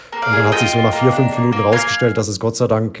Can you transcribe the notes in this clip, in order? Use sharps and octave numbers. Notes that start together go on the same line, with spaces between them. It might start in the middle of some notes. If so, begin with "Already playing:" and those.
A#3
D5 F5
G#4
F4 D#5 G5
F4
A#3
D4
A#3
A#3
A#3 F5 G#5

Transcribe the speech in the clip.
Und dann hat sich so nach vier, fünf Minuten rausgestellt, dass es Gott sei Dank